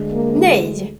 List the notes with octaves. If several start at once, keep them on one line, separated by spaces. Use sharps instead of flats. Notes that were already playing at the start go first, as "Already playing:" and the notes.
Already playing: D2 D3 G#3
A#3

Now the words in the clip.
Nej!